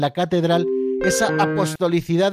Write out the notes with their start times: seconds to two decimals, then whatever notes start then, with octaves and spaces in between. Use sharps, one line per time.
0.51 C4 G4
1.01 A#4 C5 G6
1.29 D#3